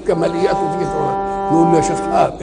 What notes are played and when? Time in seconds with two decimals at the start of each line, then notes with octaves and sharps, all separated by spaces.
0.11 G3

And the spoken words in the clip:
كماليات وتيجي تقول نقول له يا شيخ حاب